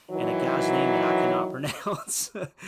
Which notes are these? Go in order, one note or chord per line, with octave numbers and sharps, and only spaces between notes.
D#3 E3 F#3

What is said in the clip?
and a guy's name that I cannot pronounce.